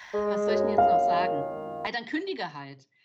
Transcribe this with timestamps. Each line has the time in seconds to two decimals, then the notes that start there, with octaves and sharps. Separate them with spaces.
0.14 G#3
0.47 F#2
0.78 F#2 F5
1.10 D#3